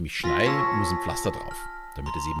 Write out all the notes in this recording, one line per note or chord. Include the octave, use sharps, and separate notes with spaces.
F4 G#5 A#6 B6
C#5 A5 E6 A#6
F6
A#5 C6